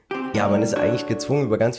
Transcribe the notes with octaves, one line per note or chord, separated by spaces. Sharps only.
C4 G4
A2 G3 A#3
D4 F#4 A4 C#5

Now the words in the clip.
ja, man ist eigentlich gezwungen, über ganz